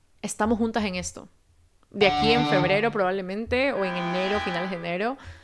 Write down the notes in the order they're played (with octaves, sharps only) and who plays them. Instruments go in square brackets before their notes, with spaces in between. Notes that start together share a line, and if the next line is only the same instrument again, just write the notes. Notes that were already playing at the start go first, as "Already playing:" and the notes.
[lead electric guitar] D3 F#5
[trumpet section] G#3 B3 E4 G4 G5 G#5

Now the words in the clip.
estamos juntas en esto. De aquí en febrero probablemente o en enero, finales de enero,